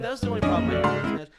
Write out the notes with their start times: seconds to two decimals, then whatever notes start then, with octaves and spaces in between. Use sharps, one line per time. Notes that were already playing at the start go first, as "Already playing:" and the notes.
0.22 G2 F3
0.42 A1 F2 A3 C#4 D4 D#5
0.56 A#3 G#4
0.69 F#4 A4 D5
0.84 G#2 C#3 C6 F6
1.04 G3 G#3 C4 E4 G#4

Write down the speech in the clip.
That was the only problem I had with this match.